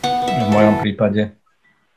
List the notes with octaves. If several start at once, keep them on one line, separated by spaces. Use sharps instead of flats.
B3 F#5
B3
E5
B3
A4
E3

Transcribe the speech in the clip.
V mojom prípade